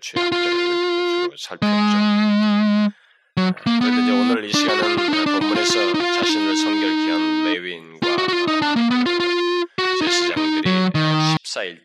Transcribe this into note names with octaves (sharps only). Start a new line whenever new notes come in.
F4
F4
G#3
F#3
A#3
B3
D4
F#4
F4
F4
D4
D#4
D4
D#4
F4
F4
D#4
F4
F4
D#4
F4
F#4
F#4
F4
D#4
D4
A#3
B3
F4
F4
F#4
D#4
F4
D#4
F#3
D#3